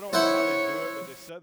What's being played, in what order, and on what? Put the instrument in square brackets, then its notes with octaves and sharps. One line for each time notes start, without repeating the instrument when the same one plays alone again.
[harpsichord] E4 C5 F#5 [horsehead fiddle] C#5